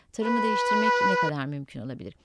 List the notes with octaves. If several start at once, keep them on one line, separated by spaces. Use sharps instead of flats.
B4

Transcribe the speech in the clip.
Tarımı değiştirmek ne kadar mümkün olabilir?